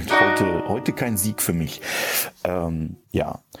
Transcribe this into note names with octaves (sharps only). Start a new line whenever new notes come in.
D4 D#4 F#4 D5 D#5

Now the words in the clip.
heute, heute kein Sieg für mich. Ähm, ja,